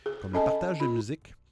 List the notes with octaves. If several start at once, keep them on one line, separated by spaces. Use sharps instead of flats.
G#4
C#4 A4 D#5 G#5 A5
F4 B5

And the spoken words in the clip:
comme le partage de musique,